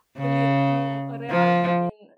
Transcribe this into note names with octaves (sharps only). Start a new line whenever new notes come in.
C#3
F3